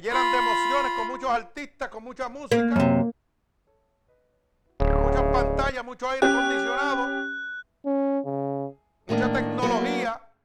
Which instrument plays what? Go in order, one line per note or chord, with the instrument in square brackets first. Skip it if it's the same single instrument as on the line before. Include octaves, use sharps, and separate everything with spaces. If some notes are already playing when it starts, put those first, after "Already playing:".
[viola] F4 B5
[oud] A#3
[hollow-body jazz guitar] F#2 C3
[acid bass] D1 [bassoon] C#3
[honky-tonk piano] C#4 G4 [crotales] F#6
[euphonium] C#4
C#3
[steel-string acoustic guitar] A2 D#3 A#3 D4
F#3 A#3 B3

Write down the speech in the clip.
llenan de emociones con muchos artistas, con mucha música, con muchas pantallas, mucho aire acondicionado, mucha tecnología,